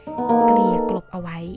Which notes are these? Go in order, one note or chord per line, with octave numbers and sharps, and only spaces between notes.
D#4
B3
A#3
A4